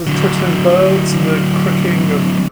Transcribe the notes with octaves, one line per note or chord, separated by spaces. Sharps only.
D3 F#3